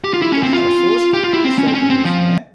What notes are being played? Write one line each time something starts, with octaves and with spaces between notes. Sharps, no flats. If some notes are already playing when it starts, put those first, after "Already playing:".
G4
F4
E4
C#4
C4
F4
G4
F4
E4
C4
C#4
C4
C#4
C4
F3